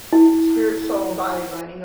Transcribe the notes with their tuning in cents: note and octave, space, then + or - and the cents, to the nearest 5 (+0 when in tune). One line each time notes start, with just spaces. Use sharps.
E4 -15